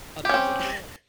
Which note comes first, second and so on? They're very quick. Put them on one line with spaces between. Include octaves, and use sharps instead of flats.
G4 C#4 C4